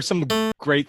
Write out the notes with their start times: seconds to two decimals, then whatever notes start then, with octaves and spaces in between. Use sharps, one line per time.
0.30 A3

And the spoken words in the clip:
some great